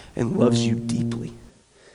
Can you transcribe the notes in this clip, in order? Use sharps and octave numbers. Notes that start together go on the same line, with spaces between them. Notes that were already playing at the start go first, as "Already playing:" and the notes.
A#2
A#2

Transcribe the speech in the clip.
and loves you deeply.